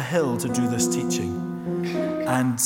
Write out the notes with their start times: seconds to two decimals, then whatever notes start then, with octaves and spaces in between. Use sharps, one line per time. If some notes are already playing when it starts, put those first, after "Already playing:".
0.19 F3
0.49 B3
0.78 F3
1.08 F3
1.36 F3
1.66 F3
1.95 D#4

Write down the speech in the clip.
hill to do this teaching. And